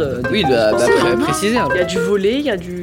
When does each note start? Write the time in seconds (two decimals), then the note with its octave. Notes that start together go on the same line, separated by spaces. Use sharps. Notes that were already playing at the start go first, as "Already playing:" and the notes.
0.24 C5
0.44 G5
0.73 F4
0.87 A#4
1.01 F4
1.29 D#4
1.56 B5
1.70 C5
1.81 E5
1.96 A#4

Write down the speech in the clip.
Euh, oui, bah, bah préciser alors. Il y a du volet, il y a du.